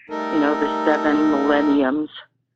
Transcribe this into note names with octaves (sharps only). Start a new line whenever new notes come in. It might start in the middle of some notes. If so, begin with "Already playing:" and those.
G3 A3 D#4 A4 A#4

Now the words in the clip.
you know, the seven millenniums,